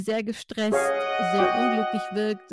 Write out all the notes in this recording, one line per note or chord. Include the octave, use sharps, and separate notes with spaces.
G#4 C#5 D#5 F5 F#5
F#4 G5 D6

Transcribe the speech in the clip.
sehr gestresst, sehr unglücklich wirkt.